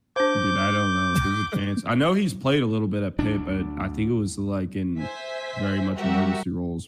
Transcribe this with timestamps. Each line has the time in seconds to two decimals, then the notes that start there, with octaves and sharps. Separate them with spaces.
0.16 D4 C5 D6 G6
3.19 D2 D4
4.99 C5 E5 G#5 B6
5.96 G3 F#4 G4 A#4 E5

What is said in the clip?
Dude, I don't know. There's a chance. I know he's played a little bit at Pitt, but I think it was like in very much emergency roles.